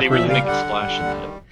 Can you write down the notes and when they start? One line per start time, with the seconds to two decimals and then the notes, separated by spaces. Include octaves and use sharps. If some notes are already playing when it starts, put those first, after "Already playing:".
Already playing: F3
0.10 A#2 E5
0.28 G3 F5
0.47 D3 F#5
0.66 G3
0.85 D3
1.02 G3
1.21 D#3